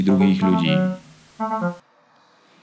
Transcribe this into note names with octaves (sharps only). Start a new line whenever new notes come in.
C3
C#3
A3
A3
F#3
A3
A3
F3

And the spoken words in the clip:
druhých ľudí.